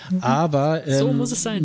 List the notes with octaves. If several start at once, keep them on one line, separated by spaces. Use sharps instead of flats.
F#3
A#3